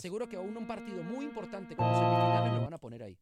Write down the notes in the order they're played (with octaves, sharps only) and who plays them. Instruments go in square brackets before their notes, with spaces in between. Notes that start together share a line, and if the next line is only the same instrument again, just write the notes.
[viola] A#3
[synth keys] A#2 [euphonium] F3 [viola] E4 D#5 [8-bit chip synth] A5